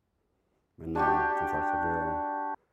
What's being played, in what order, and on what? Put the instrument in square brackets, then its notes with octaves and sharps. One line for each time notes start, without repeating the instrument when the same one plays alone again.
[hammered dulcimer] D4 F#4 G4